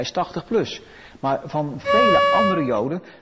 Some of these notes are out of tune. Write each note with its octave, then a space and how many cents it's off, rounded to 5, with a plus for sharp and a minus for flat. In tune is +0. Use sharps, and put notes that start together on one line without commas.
C#5 +35